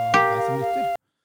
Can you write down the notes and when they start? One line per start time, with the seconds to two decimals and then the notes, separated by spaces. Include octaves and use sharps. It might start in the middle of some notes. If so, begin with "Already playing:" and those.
Already playing: F5
0.14 G4 A#4
0.36 F5
0.59 F5